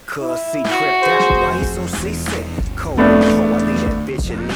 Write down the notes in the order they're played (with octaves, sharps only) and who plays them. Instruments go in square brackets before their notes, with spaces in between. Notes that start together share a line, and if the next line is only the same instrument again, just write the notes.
[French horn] E4
[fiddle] F#4
[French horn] G#4 [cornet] C5
[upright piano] F2 A3 B3 D4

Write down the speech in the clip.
Cuz see cripped out, why he so seasick? Cold on the hoe, I leave that bitch in